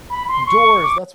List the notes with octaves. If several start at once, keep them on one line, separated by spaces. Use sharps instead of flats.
B5
C6
C#6
D6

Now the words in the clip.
doors. That's